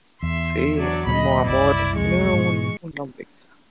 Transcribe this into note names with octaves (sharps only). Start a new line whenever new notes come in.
E2 E5 C6
F#3 D4
D2 A#2 F#3 D#5 B5
F#1 C2 E4 D5
C2 F2 G#3 C#6
G#2 B2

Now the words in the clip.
sí, es como amor. Tiene un, un nombre quizá.